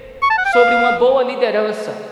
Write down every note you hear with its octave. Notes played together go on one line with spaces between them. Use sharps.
C#6
A5
F#5
G5
F5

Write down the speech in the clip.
sobre uma boa liderança.